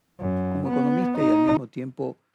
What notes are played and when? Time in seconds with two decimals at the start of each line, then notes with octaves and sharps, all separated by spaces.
0.20 F#2
0.68 B3
1.18 D#4